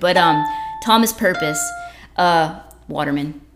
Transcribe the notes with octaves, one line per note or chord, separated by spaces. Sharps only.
A5
F5